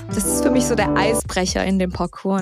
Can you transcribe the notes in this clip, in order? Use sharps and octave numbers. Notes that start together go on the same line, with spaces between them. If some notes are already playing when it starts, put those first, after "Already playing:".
Already playing: E4
G3
B2 E3 B3 D4 G4 D5
D3
D3 A3 D4 G4 B4 D5
B2